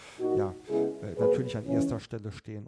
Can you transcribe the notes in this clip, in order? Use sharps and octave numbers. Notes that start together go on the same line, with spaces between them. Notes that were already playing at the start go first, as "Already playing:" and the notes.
A#2 A#3 D#4 F#4
C#3 G#3 B3 E4 G#4
B2 F#3 A#3 G#4 B4
C#3 E3 G#3 C#4